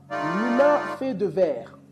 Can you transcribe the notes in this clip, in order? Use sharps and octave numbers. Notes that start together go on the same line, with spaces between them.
G3 A3 D#4 F4 D5